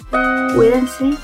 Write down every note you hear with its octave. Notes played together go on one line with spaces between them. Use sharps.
C4 D#5 F#5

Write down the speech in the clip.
Cuídense